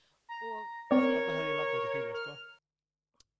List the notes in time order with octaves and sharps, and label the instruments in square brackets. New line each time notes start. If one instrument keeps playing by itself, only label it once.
[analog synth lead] A#5
[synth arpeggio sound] C4 D5 [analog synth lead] A#4 [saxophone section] C#5
[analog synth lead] F6